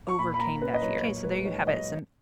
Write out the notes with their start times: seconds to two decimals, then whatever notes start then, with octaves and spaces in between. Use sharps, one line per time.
0.08 C#6
0.19 A#2 B5
0.34 B5
0.39 A#3 A#5
0.61 C#4 B4
0.74 D#5
0.82 B1 C#5
1.03 A#2 C#5
1.24 G#3 B4
1.45 D#4 C#5
1.67 B1 D#5